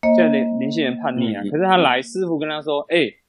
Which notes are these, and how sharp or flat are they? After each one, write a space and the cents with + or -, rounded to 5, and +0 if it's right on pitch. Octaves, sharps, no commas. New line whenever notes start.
A#3 +0 C5 +40 D#5 +20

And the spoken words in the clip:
现在年年轻人叛逆啊，可是他来，师傅跟他说：“哎，